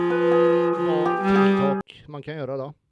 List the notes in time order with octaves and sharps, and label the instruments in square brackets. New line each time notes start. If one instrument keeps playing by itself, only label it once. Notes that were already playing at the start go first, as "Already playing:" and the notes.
Already playing: [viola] F3 [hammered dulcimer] G#4
[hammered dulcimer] B4
G#4
[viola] F3
[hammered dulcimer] G4
[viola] G3
[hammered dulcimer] G#4